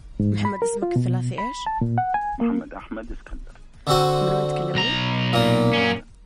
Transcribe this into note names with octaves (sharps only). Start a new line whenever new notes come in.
G#2
B5
A#4
F4
B2
B5
A5
A#2
F#5
G#5
A#3
D3 C4 F#4
B1 A#5
A#2 A#3
F#2 C#4